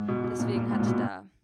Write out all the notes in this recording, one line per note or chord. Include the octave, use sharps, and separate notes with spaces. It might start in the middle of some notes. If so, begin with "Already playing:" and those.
Already playing: G#2
B2
B2
A#2
A#2
G#2
A#2
B2